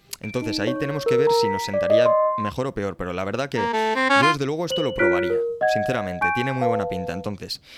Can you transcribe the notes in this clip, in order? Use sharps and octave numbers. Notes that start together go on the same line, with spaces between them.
D7
D#4
C#5
A#4
A#5
B6
D5
D#5
C6
A#3
A3
C4
C#4
F4
C5 F#7
F4 C#5 F6 F#6 B6 D7
A#4
D#5 F#5 G#6
G#5 C#6 G6 D7
B4 F5 A5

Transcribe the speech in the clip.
entonces ahí tenemos que ver si nos sentaría mejor o peor, pero la verdad que yo desde luego esto lo probaría, sinceramente, tiene muy buena pinta. Entonces,